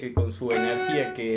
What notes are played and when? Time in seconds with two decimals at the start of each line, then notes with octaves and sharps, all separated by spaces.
0.17 F#2
0.51 F#4 F#5 C#7
0.91 A6